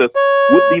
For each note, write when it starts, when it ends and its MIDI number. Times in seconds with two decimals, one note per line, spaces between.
0.16 0.74 73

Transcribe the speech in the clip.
us would be